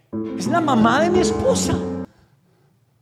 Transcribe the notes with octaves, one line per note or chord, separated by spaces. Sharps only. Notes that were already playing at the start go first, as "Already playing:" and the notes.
A2
C4
B2
D#4
E2
G#3
D2
D2
F#2
C4